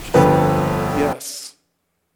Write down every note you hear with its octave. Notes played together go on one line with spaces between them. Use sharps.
G1 F2 D3 F3 B4